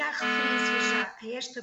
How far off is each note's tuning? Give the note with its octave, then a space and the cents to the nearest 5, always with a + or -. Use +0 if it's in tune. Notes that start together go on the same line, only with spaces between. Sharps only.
G#3 +0 B3 -10 A4 +0